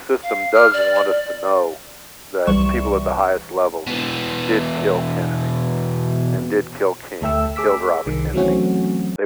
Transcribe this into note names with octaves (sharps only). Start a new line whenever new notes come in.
F5
F6
D5
D5
D5
C2 E3 G3 C#6 E7
B2 E3
D2 A3 A4 E5 G5 E6
G#4 D6 E6 B6
C2 D#3
E3 F#3 A3 C4 C#4 F#4